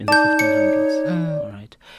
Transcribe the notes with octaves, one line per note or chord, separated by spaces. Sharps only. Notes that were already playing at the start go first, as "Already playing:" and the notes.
D#4 D5 A5 G6
C#5 C#7